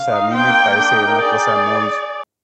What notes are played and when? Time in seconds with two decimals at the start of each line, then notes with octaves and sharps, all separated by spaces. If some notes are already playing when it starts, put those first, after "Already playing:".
Already playing: F5
0.11 D#4
0.33 C4 G5
0.48 A#3
0.62 A#3
0.77 D4 G5
0.91 D#4
1.07 A#4
1.21 G#4 D5